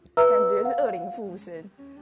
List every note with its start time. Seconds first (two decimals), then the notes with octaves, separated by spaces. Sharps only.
0.17 B4 E5 A#5 E6 F6
0.65 F5 F#5